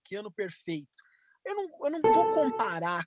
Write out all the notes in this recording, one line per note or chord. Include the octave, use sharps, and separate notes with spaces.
A4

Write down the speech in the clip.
que ano perfeito. Eu não, eu não vou comparar